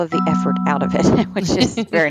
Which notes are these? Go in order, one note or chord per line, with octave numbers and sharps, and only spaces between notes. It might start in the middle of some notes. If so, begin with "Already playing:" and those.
F#3 B3 E6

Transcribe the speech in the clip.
of the effort out of it, which is very